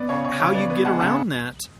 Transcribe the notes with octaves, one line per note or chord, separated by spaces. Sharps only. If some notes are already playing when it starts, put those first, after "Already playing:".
Already playing: B3 D5
C#3 C#5
C#3 C#5
C#3 C#5
B3 D5
B3
G#3 F#5 A5
C#3 F#5 A5